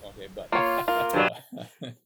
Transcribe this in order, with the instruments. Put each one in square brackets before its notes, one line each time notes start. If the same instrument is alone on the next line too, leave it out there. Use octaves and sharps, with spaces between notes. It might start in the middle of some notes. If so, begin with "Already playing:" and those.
[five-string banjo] A#3 C#5 [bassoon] F4
[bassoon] A#3 [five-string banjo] F4
[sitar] G2 F#3